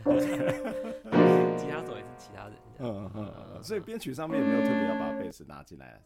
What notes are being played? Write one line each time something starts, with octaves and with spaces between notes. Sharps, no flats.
D4 C5
B2 F3 G#3 A#3 D4 F#4
A3 C#4 D4 C#5